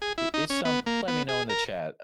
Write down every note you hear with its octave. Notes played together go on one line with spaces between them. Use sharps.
G#4
E4
D#4
C#4
B3
A#3
B3
G#4
A#4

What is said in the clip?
It's some, let me know in the chat.